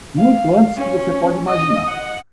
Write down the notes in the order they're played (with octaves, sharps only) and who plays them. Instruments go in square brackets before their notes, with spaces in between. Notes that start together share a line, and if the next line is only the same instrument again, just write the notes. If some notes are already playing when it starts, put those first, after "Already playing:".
[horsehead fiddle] F5
C#4
D#5
F#5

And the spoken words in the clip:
Muito antes que você pode imaginar.